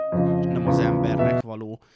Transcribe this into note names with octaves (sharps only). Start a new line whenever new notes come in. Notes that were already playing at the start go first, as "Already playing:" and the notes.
Already playing: D#5
F2 C#3 F3
E2 C#3 F3
B2 E5